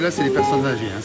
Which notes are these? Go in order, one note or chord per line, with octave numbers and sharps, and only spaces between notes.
C4 G#4
G4
C#3 G#4
C#3